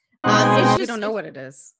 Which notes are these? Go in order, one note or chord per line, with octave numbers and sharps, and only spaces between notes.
B2 G#3 C4 D#4 F#5
G5
G#5
G5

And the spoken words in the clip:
um it's just we don't know what it is.